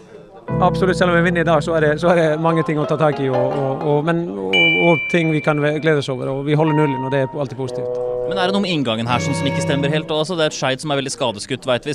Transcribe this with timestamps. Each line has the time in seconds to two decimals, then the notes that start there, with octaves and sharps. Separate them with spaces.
0.48 C2 C3 E3 A3 B4
2.49 C5
2.81 F#3 E5
3.12 A#3 C#4 G#4
3.34 D4 D5 G#5
3.51 A#3 D#4 G4
3.81 G#4
4.53 D7 F#7
6.67 A#5
7.68 B2
9.06 G2 E3 A#3 C#5